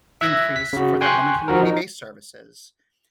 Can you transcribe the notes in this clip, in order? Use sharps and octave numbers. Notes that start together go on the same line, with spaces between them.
E5 E6 F#6 G#6 A#6 B6
B6
C#3 F#4
G5 G#5 C6 C#6 F#6 G6
F3 F#4 A#4
D#4